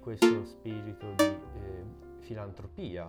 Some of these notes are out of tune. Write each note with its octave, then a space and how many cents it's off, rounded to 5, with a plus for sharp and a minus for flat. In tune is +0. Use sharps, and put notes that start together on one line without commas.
A#3 +0 F4 +0 A4 +0
D#4 +10 D5 -15